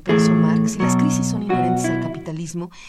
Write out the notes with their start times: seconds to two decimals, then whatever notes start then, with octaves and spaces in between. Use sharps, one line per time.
0.09 A2 E3 G#4
0.80 B2 F#3
1.49 B2 F#3 F#4
1.84 E4